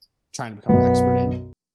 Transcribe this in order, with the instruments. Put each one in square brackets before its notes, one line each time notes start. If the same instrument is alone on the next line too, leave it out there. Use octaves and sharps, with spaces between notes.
[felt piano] B1 F#2 B2 [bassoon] B3